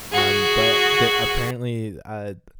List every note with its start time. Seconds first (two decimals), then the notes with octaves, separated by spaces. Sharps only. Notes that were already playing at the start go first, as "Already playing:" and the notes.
0.12 F#4 G#4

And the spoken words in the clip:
Um, but the, apparently, uh,